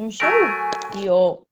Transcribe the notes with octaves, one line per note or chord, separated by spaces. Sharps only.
F#3 A3 A#4 G#5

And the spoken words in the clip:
un show. Y yo,